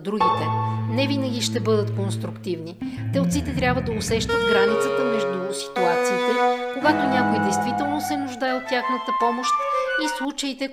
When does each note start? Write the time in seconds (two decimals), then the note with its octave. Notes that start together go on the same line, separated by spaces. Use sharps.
0.21 A2 A5 C#6
2.82 C4
2.97 A2
3.13 F3
3.32 E2
3.43 D2
3.57 F1
3.75 F2
3.90 G#2
4.07 B1
4.29 A#4
4.67 C#3
5.76 B3
6.82 G#2 E3 D#4 E4 F#5
8.47 E5
8.66 A5
8.82 C6
9.20 A5
9.43 D6
9.59 C#5
9.73 C5
9.87 F#6
10.02 A#5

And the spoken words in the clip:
другите– не винаги ще бъдат конструктивни. Телците трябва да усещат границата между ситуациите, когато някой действително се нуждае от тяхната помощ и случаите,